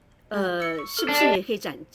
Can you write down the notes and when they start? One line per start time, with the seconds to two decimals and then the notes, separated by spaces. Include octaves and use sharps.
0.60 E6 C#7
0.79 C#6
0.97 A4 F6
1.09 D4
1.20 G4 D#5 G5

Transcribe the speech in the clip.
呃，是不是也可以展？